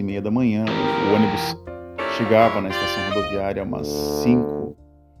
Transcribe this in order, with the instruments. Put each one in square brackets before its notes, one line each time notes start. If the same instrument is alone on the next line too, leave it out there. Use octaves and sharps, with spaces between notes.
[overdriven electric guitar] E3 G4 [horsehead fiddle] A#4
[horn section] A3 C#4 D4 E4 G4 A#4
E3 G#3 E4 F#4 A#4 C#5
F4 G4 D5
D#5
[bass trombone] D2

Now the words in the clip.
e meia da manhã. O, o ônibus chegava na estação rodoviária umas cinco,